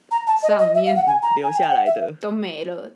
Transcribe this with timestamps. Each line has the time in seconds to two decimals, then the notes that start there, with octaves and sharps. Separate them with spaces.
0.11 A#5
0.27 A5
0.43 D#5
0.59 D#5
0.75 E5
0.85 F5
0.96 F#5
1.07 G#5
1.22 A#5
1.43 G#5
1.57 G5
1.70 F#5
1.86 E5